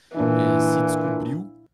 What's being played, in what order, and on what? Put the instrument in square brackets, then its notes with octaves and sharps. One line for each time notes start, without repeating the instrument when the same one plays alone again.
[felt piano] A#2 D4 E4 [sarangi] E3